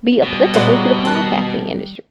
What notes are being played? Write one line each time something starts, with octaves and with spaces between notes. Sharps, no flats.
B2 G3
A#2 F#3 G#3 B3 F#4 D5
D#3 A5 F#6